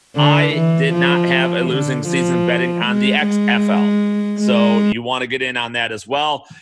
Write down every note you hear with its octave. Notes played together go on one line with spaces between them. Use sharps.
D3
E3
F3
D3
F3
G#3
G#3
G#3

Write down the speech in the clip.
I did not have a losing season betting on the XFL. So you want to get in on that as well.